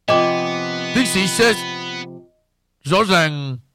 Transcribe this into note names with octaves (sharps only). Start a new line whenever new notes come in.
C3 F3 B3 D#5 G#5 D6